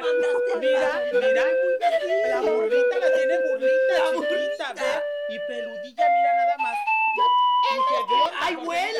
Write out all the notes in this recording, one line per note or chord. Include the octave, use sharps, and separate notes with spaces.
B4
C5
D5
B4
C5
F5
E5
D5
E5
A4
B4
B4
C5
C5
D5
D5
F5
A5
G#5
A5
B5
C6
B5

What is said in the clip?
mandaste Mira. La mira. tiene muy así. La burrita la tiene burrita, La chiquita, burrita. ve. Y peludilla, mira nada más. Yo, Y ¡Ay, huele!